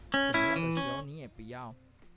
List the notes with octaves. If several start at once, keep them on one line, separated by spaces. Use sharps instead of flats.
C#4
C#4 E4
E3
C#4